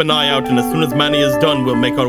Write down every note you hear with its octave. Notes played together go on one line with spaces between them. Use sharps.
B3
A5
A4
G5
B3
G4
D4 D5
G4 D5
D4 A5
G4 B5
D4